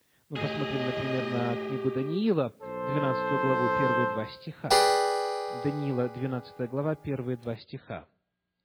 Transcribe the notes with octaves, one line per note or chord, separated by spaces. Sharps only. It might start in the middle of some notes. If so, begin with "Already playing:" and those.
A2 G4 G#4 D#5
B1 A4 C5
G#4 B4 D5 G5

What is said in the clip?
Ну, посмотрим, например, на книгу Даниила, 12 главу, первые два стиха. Даниила, 12 глава, первые два стиха.